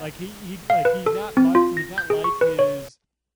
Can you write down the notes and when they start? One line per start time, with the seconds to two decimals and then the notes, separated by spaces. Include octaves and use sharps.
0.70 F5
0.85 B4
1.06 A4
1.37 C4
1.55 F4
1.77 A#6
1.98 G6
2.10 G#4
2.24 C#6
2.41 B4
2.59 C#5